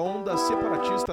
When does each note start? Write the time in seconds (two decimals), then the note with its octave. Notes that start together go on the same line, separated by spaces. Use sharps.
0.05 G3
0.29 B3 E4
0.53 G3
0.76 B3 E4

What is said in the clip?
onda separatista